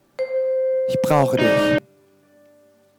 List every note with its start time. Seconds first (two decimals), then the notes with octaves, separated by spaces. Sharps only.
0.19 C5
1.39 G#3 D#4 D5